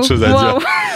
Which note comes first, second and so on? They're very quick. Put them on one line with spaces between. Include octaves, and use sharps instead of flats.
F2 G#2 D3